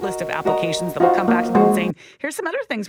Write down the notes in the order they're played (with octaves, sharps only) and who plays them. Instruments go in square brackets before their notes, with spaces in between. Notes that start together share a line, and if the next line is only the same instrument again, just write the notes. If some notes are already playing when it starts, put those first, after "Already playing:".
Already playing: [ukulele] F#4 A#4 D#5 A#5
F#4 A#4 D#5 A#5
[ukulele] D#4 F#4 C5 [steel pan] F4
[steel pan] A#3
[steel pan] G#3 [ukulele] D#4 F#4 C5